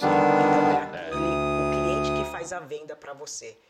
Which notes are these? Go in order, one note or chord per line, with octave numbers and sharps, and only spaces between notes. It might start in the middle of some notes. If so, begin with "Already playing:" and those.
D3 D#3 G3 B3 D4
D2 D#6